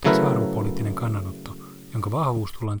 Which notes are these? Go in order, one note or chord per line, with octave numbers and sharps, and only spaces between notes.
C#3 F#3 A3 E4 A#4 B4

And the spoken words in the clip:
tasa-arvopoliittinen kannanotto, jonka vahvuus tullaan